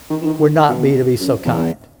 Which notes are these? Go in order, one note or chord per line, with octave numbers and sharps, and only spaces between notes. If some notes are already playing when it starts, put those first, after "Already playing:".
D#3
E3
D#3
B2
F#2
E2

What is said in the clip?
would not be to be so kind,